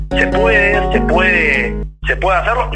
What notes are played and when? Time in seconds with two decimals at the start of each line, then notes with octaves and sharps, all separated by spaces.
0.11 F#3 C#4
0.32 F#3
0.52 F#3
0.73 F#4
0.93 G#3 A#3
1.13 G#3
1.34 D#4
1.54 G#3